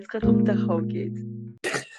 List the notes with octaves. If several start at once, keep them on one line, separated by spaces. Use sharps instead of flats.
A#2 G#3 A#3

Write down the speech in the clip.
es gerade um Dachau geht.